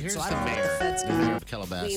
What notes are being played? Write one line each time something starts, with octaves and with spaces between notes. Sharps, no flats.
D#2
C#5
F#4
E3
A#2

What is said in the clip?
Here's so I don't the know mayor, what the feds the mayor of Calabasas.